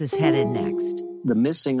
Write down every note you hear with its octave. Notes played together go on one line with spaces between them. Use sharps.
G4
E4
G#4
G3
F4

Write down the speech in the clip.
is headed next. The missing